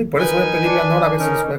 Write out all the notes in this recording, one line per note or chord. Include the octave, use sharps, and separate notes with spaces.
D#4 A#4 B4 G#5
D4
C#4 D#4 A#4